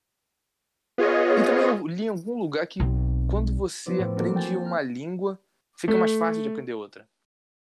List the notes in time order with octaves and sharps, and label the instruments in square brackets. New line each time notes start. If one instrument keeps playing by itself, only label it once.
[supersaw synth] B3 F4 G#4 C#5 D#5
[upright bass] B1 C4
[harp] F3 B3 E4 C5 D5
A2
A3 A#3 C4 F#4 A4 D5
G5 G#5 G#6 A6
A#5 F6
[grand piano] A3